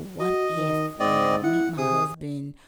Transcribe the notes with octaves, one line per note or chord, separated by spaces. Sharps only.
F#4 D#5
D#3
G#2 C4 D5 D#5
E4 F#5
C3 G#4 D#6